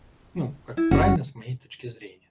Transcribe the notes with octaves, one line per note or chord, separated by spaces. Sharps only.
E4
F#1 C#4 F#4 F#5